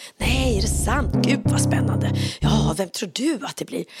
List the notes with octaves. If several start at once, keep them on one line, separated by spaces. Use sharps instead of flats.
E1 C#2
C3 G#3 A3 B3
G2 C3 D4
B1 D3 A3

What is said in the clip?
Nej, är det sant? Gud vad spännande. Ja, vem tror du att det blir?